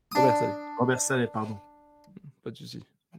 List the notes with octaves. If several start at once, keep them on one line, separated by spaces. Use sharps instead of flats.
D4 D#6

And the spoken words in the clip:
Robert Salé, Robert Staley, pardon. pas de souci.